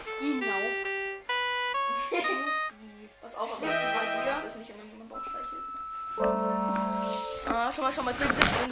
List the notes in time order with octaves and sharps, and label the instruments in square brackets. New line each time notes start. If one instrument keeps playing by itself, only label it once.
[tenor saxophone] A4
G4
G4
B4
C#5
D#5
D#5
[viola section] E3 D#5 E5 G5
[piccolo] E6
[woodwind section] G3 A3 [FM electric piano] A4 C5 D5 [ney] A#5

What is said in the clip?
Genau. Was auch aber die manchmal macht, ist nicht immer jemand Bauch streichelt. Ah, schon mal, schon mal Tipp 17.